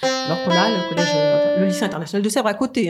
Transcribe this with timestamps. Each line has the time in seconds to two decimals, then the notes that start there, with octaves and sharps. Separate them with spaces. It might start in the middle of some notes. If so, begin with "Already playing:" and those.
0.03 C4
0.50 E4
0.97 D4